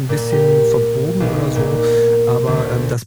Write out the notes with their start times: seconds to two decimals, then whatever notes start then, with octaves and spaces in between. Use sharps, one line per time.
0.09 A#2
0.32 G4
1.20 B1
1.56 A#2
2.47 D2